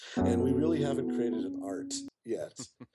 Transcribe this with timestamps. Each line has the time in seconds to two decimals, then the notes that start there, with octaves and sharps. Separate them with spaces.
0.17 F#2 F#3 A3 B3
0.40 A4
0.48 F#4
0.78 E4
1.08 B3
1.33 E4
1.39 C#4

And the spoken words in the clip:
And we really haven't created an art yet.